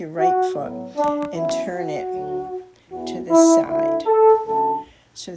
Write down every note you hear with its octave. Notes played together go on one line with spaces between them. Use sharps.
F#4
A2 F#3 B3
D4
F#2 E3 B3 E4
F#4
D2 D3 F#3
E2 E3 B3 F#4
E4
D2 D3 A3 E4
A4
F#2 D3 A3 A4